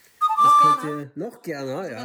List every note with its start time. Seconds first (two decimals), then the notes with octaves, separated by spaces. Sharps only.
0.21 D#6
0.29 A5
0.37 D6